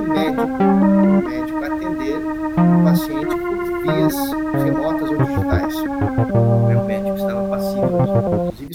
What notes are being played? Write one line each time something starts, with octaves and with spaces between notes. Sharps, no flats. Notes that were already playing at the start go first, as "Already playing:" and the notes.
Already playing: D#4
G3
C4
A#3
G3 C#4
D#4
F4
D#4
F3
F4
D#3 D#4
C#4
D#4
C#3
C3 C#4
G2
C#4
F2
D#4
C#4
G#2
C4
A#2
G3
A#2
C3 F3
C3
G3
A#2
F3
G#2